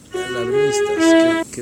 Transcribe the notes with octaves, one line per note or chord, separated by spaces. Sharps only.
F#4
G#4
E4